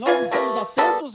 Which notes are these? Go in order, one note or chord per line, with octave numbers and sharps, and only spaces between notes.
E3 F4 B4 G#5
A3 A#3 G4 B4
G3 A#3 B3 A4